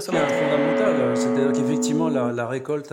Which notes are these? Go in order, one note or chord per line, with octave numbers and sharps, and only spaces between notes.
B3 A4 C#5 E5 G#5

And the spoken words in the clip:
qu'il y a un fondamental, c'est-à-dire qu'effectivement la, la récolte